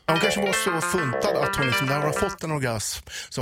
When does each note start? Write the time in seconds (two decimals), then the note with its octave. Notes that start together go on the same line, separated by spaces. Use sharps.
0.09 G3
0.16 D#5
0.23 D2 D5
0.37 D2
0.46 A#4
0.53 A3 C5
0.67 F3
0.82 F3
0.98 A3
1.13 C2
1.27 C2
1.43 G3
1.58 A#3 C5
1.72 G3 D5
1.88 G3
2.02 C2
2.16 G3